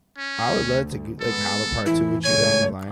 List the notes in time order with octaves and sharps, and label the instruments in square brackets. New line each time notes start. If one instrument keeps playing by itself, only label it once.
[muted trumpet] C#4
[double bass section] D2
[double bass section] G#3 B3 [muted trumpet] A4
[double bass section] F2 A2 E3 [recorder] E4
[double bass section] C#2 G#2 A3 [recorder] C#5 [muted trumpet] G#5